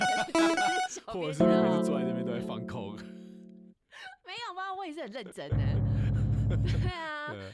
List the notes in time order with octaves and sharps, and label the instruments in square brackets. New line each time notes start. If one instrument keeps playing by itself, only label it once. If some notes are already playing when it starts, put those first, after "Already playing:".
[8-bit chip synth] F#5
E4
F#5
[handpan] F#3 A3 E4 F#4 C5 E5
[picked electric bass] A#1 G#2 C#3